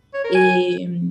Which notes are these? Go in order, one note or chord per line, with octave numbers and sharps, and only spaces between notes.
C#5
A#4
G#5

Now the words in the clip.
eh,